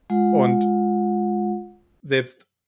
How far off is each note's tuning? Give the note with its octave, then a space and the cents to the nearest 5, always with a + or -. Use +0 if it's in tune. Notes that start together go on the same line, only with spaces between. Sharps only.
G#3 +0 F4 +0 F#5 -25